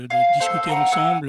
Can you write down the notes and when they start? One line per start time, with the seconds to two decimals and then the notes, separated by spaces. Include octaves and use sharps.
0.10 F5 G#5
0.40 A4 C5
0.69 F#5 A#5
0.92 F#5 G#5 E6